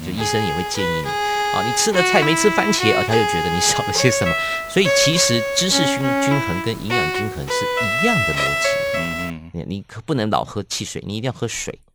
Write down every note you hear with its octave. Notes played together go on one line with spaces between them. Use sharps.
G#4
B4
G#4
F#4
E4
F#4
G#4
C#5
E5
C#5
C#5
C#4
C#4
E4
F#4
B4
E5
E5
C#5
E5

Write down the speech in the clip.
就医生也会建议你啊，你吃的菜没吃番茄，而他又觉得你 少了些什么。所以其实知识均均衡跟营养均衡是一样的逻辑。嗯嗯，你你可不能老喝汽水，你一定要喝水。